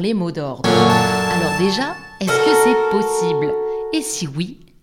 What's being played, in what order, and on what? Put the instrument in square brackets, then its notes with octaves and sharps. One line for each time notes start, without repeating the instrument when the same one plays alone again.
[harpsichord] F#2 D3 C#4 [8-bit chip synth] A#2
[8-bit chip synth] A5
[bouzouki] F#4 A4 A#4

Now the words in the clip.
les mots d'ordre. Alors déjà, est-ce que c'est possible? Et si oui,